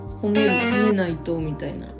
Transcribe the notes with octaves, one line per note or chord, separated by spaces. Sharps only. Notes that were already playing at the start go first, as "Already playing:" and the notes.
C#4
B3
A#3
B3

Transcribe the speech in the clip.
褒め褒めないとみたいな。